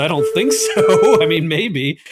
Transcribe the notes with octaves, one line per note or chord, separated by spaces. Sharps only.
A4
A4
A4
A4
A4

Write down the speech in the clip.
I don't think so. I mean, maybe.